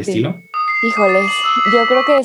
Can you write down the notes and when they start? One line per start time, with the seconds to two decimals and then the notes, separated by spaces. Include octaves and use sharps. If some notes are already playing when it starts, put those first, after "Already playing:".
0.08 C#7
0.54 D#6
0.68 C7
0.97 D6
1.09 A6
1.28 F#7
1.44 E6
1.65 B6
1.94 C#6